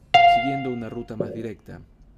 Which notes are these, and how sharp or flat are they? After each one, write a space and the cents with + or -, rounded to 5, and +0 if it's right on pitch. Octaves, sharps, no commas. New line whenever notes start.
F5 -5